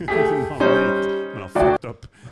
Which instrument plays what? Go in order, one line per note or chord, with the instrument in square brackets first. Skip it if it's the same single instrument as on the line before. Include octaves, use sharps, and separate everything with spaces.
[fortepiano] A3 G4 G#4 [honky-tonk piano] B6
[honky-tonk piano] G3 [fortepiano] C#4 D#4 C5
[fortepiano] D2 [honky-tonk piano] F#4 D5 G5